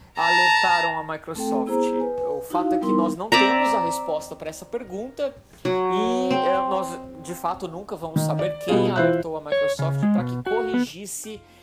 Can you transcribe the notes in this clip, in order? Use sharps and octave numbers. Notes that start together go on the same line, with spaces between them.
A5 A#5
A3 C4 A4 G5
B3 E4 G#4 C5 A#5
B4 G#5
D#4 E4 F#4 F5
G3 B3 D#4 E4 A#4 C6
C4 D5 E5 A#5
F#3
C4
D#3
D5
B2 G3 F4 G#4
E3 F4 C5 E5 F#6
C#5
C#3
G#3
B2
F#4
B3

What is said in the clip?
alertaram a Microsoft? O fato é que nós não temos a resposta para essa pergunta e uh, nós de fato nunca vamos saber quem alertou a Microsoft para que corrigisse